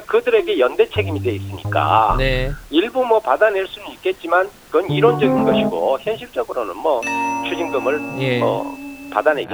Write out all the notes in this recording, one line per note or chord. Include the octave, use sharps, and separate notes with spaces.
F4
G2
G#2
D1
D3
F#4
C4
A3
G#3
A#2 A#3 C#4 D4 A#5 E7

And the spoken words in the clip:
그들에게 연대 책임이 돼 있으니까 네. 일부 뭐 받아낼 수는 있겠지만 그건 이론적인 것이고 현실적으로는 뭐 추징금을 예. 뭐 받아내기